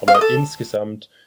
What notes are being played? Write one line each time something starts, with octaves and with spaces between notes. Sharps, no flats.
F5
D#5
A4